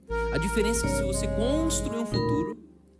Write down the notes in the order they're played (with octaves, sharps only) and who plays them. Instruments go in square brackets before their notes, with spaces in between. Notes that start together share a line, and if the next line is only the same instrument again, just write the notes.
[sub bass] A1 [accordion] A#4
[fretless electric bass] G2 C3 D4 [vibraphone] C#5
[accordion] G#3
[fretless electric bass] E1 A1 D2 [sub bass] A#2 [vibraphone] D#4 A#4 B5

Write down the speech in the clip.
A diferença é que se você construir um futuro,